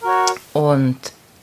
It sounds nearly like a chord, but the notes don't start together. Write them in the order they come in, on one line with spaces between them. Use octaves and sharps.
A#4 F#4 C#5